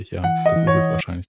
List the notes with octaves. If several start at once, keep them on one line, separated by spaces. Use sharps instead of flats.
E3 F#5
D#5
E3
C#5